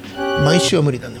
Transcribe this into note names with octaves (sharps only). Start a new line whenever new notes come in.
C#4 G4 F#6